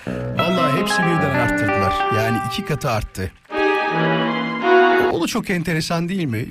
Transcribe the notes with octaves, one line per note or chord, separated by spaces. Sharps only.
B1
E5
C4
G#3
G#5
G4
F#2
D4
G4
G4
D#4 G4 G#4 G#5
E3 A#3 C#4
C6
B3 E4 F#4 F5 G#5 A#5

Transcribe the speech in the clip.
Vallahi hepsi birden arttırdılar. Yani iki katı arttı. O, o da çok enteresan değil mi?